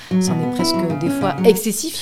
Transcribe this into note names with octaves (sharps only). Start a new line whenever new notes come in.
F#3
B2
B3
E4
F#3
C#3
C#4
C#3
F#3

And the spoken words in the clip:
C'en est presque des fois excessif.